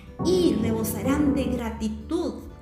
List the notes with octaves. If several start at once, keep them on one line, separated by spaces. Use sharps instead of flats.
E2 C3 F#3 F#4
G2 E3
E2 D3 F#3 C4
B3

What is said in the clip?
y rebosarán de gratitud.